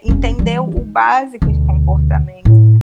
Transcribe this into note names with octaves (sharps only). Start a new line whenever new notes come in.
F1 C#4
E3 G3
D#4
D2 B2
A2